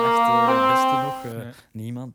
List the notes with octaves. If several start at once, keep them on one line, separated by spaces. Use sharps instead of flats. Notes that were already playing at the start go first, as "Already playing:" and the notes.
Already playing: A#3
C4